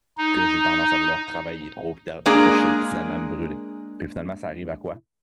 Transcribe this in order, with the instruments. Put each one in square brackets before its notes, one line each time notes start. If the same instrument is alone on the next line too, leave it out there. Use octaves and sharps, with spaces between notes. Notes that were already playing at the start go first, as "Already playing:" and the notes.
[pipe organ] D#4
[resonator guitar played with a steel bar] G#3 A#3 D4 G#4 A#4